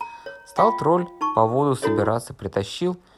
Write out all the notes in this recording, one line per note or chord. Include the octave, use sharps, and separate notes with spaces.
A#5
C#5
F4 D#5 F5 G5
D#4 A5 C#6
D4 E4 F#4 A4 C#5 D#5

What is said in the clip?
Стал тролль по воду собираться, притащил